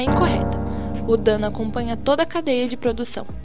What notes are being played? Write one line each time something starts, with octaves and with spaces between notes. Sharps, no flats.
C#2 G2 A#3 D4 C#5 A5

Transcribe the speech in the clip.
incorreta. O dano acompanha toda a cadeia de produção.